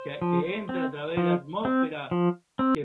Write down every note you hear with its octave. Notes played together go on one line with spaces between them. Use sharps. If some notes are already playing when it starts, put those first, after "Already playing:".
Already playing: C5
F3
C4
F3
C4
F3
C4